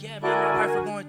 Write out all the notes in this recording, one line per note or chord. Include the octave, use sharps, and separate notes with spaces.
E4 F#4 A4 A#4 D5 G#5